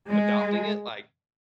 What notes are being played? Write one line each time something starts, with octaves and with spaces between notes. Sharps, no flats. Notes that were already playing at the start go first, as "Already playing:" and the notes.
G#3